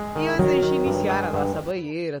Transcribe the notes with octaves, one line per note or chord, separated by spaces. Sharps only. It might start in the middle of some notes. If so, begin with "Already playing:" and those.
Already playing: G#3
D#3
D#3 F#3
D#3
G2
G#3
G2